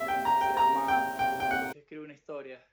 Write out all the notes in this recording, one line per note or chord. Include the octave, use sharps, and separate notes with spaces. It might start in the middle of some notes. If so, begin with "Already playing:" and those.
Already playing: E5
G5
A#5
G5
A#5
G5
G5
G5
F#5